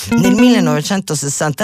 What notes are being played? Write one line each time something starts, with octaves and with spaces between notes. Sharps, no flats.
A#3
B3
B3